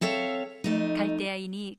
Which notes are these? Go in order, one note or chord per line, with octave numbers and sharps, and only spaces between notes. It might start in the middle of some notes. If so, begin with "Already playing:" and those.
C4 A4 C#5 E5 F5
F2 A3 D#4